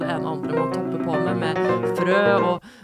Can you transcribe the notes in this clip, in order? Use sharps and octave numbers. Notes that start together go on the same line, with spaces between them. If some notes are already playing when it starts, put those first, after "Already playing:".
C3 D5
F#3
F#3
C3
A#4
C3 C5
F#3
C3
C3
F#3 D5
A#2
F#3
F#3
D5
A#2 C5
F#3 A#4
F#3 C5
F#3 C5
A#2 A#4
G3 C5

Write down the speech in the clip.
det ene og andre man topper på med, med frø og